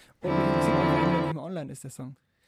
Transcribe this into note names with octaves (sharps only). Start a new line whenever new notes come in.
E2 D3 F3 C4 E4